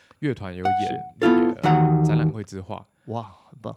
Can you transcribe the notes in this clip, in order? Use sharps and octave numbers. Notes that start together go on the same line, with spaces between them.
F#5
B3 E4 F4 A4
D#2 D#3 E3 F#4 F#5 A#5